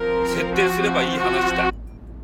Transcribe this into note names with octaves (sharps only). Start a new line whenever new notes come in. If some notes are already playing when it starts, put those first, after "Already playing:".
Already playing: F3 C4 A#4
F#4
F#4